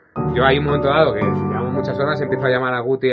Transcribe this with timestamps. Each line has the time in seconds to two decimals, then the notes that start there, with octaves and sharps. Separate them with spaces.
0.16 D#2 D3 F#3 A#3 D#6
0.68 A#2 F#3 A#3 D4 D#6
1.21 G2 D3 F#3 A#3 D6
1.74 C3 G3 D4
2.27 C3 G3 D4